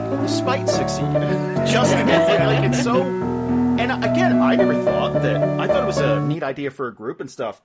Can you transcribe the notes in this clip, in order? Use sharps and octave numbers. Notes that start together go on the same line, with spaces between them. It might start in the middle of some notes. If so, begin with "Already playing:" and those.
Already playing: A1
C#4
A2 D4
E4
F#3
D5
D2 C#5
D3
D5
F#3
F#1 E5
F#2 D5
E3 E5
C#2
B2
F#3
E1
E2
B2
B1 E5
B2 E5
F#3 D5
D2 D5
D3 D5
E5
F#3 D5
D2 D5
D3 C#5